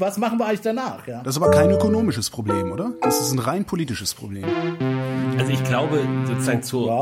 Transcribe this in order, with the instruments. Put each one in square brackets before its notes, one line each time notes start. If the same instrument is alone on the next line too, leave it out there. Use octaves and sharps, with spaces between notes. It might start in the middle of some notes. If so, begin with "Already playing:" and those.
[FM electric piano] F#2 A4 D5
[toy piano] E4 B4
D4 A4 B4 F#5 A5
[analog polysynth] E3 F4
C3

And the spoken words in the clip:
Was machen wir eigentlich danach, ja? Das ist aber kein ökonomisches Problem, oder? Das ist ein rein politisches Problem. Also ich glaube sozusagen zur, Ja.